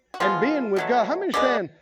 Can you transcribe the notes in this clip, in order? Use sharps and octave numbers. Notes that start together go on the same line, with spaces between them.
F#4
F3 G#3 B3 F4
B2 F#3 A3
B2 G#3 B3 D5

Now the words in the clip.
and being with God. How many understand